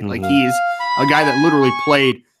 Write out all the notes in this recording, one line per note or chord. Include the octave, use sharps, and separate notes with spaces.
F5
B5
G#5
C#6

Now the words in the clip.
Mm-hmm. Like he is a guy that literally played